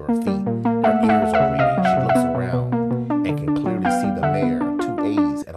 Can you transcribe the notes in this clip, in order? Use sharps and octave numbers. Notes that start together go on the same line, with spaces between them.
A#3
G3
A#2
A#3
A3 E5 F#5
A3
E5 F#5
A3
E5 F#5
C#3
C3 D#5 F5
F#3
E5 F#5
C3
E5 F#5
B3
B2
B2
A#3
B2
D4
D3
D4
F#3
B3 F5 G5
G3
D3 E5 F#5
B3
D4
F4
D4
D4